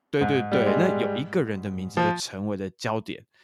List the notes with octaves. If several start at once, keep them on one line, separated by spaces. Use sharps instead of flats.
G#2
G3
G#3
F3